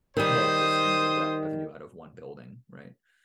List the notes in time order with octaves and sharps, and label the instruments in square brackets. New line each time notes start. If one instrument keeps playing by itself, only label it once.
[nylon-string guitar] D#3 G3 [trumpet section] C5 D#6